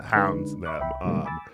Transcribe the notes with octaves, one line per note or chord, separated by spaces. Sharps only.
D3 G#3 D4 D#4 B4
E5 B5 C#6 D6 F#6
C2 E5 G5 B5
B2 D3 D#3 G3 G#3 A#3
G#5 B5 D6 E6 A6